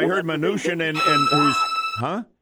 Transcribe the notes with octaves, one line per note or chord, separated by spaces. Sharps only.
E6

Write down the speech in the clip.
Well, heard Mnuchin and and who's huh?